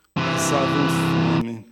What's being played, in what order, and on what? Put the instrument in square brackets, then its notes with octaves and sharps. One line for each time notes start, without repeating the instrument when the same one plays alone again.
[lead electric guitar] C3 E3